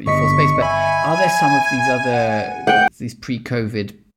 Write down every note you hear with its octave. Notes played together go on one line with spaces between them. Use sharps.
G1 D#5 C#6 B6
E5 G#5 B5
F#5
F#5 G5 G6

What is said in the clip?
your full space? But are there some of these other these pre-covid